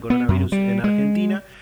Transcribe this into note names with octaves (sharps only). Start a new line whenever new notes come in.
B3
F#2
G3
G#3